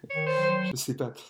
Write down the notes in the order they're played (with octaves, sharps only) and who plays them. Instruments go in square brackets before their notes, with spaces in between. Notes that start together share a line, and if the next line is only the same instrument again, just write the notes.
[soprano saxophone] C#5
[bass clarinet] D#3
[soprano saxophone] C5
[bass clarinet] F#3
[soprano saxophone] C5